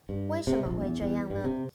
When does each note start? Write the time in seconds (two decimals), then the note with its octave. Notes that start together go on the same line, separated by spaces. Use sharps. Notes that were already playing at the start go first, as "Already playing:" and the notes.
0.09 G2
0.47 C3
0.66 A#1
0.81 E2
1.02 E2
1.30 G2
1.44 C3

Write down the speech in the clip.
为什么会这样呢？